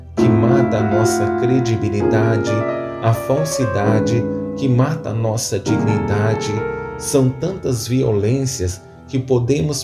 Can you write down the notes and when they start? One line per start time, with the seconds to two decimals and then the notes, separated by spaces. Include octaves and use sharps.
0.17 G#2 F3 A3 C4 E4
0.48 F4
0.56 E4
0.64 F4
0.79 F#4
0.91 F4
1.04 F#4
2.00 C3 F3 A#3 C#4 G#4
2.23 A#4
2.47 D5
2.60 E5
2.68 D#5
3.15 D5
3.37 C#5
3.51 C#5
3.61 C5
3.83 G2 D#3 G#3 C#4 B4
5.66 C3 D#3 G3 A#3 A#4
5.79 G#4
5.88 A4
6.12 G#4
6.34 A4
6.57 A#4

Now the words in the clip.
que mata a nossa credibilidade, a falsidade, que mata a nossa dignidade. São tantas violências que podemos